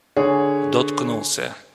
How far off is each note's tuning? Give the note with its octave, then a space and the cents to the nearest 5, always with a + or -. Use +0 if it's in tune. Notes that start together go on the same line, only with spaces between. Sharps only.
D3 +0 G#4 +0 C#5 +0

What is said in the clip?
доткнувся